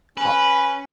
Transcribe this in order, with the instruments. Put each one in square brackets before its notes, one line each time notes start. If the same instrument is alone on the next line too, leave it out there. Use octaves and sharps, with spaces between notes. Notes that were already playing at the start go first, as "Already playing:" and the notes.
[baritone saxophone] C#4 [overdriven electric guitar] B4